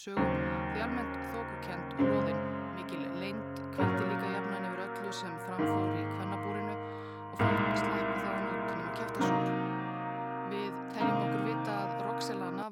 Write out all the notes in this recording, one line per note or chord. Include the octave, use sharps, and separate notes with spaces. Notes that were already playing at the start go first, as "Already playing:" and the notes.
D#2 C#3 F#3 C4
F#2 C#3 G#3 C4
A#2 F#3 C#4
G#2 D#3 A#3
C2 A#2 G#3 D#4
C3 F#3 A#3 D#4
C3 D#3 A#3 D#4